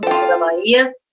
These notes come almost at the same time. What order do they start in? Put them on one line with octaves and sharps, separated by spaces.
A4 G5 F4